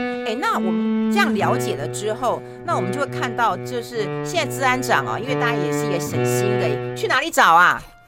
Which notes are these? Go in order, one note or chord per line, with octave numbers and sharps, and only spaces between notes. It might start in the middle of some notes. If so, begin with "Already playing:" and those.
Already playing: B3
A3
B2
B2
B2
B2
B2
D3
B2
D3
B2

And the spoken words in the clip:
哎、欸，那我们这样了解了之后，那我们就会看到，就是现在治安长啊，因为大家也是一个很新的，去哪里找啊？